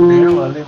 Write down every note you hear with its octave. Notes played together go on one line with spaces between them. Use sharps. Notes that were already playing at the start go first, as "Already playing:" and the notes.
Already playing: F3